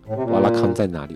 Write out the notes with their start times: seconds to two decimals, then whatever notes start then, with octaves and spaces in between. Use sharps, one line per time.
0.07 A2
0.15 C3
0.23 A#2